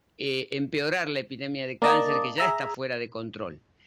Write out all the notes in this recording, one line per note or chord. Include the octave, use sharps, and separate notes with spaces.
A#3 D4 D5 D#5 A5
G#4 E5 A#5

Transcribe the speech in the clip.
empeorar la epidemia de cáncer que ya está fuera de control.